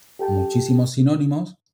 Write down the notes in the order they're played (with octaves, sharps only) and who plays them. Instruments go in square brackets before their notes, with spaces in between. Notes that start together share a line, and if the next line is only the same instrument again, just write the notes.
[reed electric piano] G4 A4 G5 A5